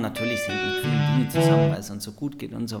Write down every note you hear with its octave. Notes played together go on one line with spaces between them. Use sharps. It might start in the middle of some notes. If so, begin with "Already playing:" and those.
D5
F#4
D3
D3 E3